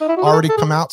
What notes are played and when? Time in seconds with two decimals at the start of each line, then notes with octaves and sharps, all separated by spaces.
0.01 D#4
0.08 E4
0.17 F#4
0.25 G#4
0.33 A4
0.49 A4
0.57 G#4